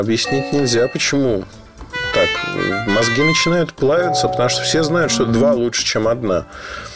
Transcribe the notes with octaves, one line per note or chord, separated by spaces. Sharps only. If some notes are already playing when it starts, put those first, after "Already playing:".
C#4 B4 F#5 D6 A#6 E7
B4
A4
F4
G4
F5
B4
G4
C6
B1
A#3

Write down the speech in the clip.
Объяснить нельзя, почему так. Мозги начинают плавиться, потому что все знают, что два лучше, чем одна.